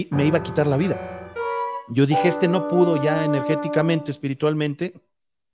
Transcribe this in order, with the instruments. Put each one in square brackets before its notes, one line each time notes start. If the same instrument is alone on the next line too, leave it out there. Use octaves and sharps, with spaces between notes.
[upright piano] A1 F2 G3
[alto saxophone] F#3 [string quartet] D5
[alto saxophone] A#4 [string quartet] C#5 B5
[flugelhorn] D4 [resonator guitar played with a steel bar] G#4 B4 G5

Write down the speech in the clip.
me, iba a quitar la vida. Yo dije, este no pudo ya energéticamente, espiritualmente,